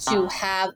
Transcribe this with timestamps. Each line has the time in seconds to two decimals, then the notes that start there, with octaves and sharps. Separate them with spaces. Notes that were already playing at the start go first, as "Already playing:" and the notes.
0.07 C3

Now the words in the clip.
to have